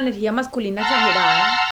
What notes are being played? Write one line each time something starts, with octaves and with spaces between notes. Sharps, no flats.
F#5 A5 A#5 C6 E6 F6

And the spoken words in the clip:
energía masculina exagerada.